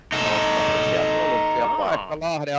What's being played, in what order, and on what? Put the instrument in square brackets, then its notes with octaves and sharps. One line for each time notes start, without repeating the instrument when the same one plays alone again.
[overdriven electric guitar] D#4 A4